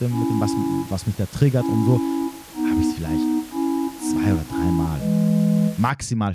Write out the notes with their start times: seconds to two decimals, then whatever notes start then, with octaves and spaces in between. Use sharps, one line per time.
0.12 C#4 E4
1.59 C#4 E4
2.55 B3 D#4
3.04 B3 D#4
3.53 C#4 E4
4.01 B3 D#4
4.50 C#4 E4
4.99 E3 G#3